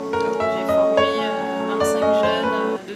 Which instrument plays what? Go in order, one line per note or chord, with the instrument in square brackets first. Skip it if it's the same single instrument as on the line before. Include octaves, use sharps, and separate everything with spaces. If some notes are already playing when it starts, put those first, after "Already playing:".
Already playing: [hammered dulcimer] F#3 A3 C#4
[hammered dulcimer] F#4 [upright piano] A#4
[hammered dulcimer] C#4
[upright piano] E5
[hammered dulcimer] F#3
[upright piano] D#5
[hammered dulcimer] A3
[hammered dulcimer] F#4 [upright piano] C#5
[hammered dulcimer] C#4
F#3
A3
[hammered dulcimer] F#4 [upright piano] D5
[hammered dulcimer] C#4 [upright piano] D#5
[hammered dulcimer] F#3 [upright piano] C5
[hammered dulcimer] A3 [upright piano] B4